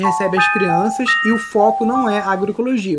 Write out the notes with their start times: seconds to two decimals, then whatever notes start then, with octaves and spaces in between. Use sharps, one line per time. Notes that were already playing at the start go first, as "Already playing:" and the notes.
0.03 F#5 A5 B5 C#6
0.37 G#5 D#6 G6 A6 D#7
0.69 G5 G#5
1.06 D#6 E6 A#6 F7
1.59 G5
1.93 G5 D6